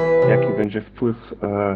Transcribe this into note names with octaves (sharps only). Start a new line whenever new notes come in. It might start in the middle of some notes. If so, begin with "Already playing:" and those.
Already playing: E3 B4
C3